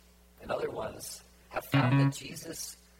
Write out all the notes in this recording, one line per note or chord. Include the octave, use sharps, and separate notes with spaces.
C#3
B2
C#3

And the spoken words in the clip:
and other ones have found that Jesus